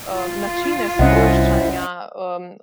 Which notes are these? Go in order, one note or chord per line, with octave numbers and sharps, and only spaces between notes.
F4
C2 C#4 E4 C5 D#5 E5 F#5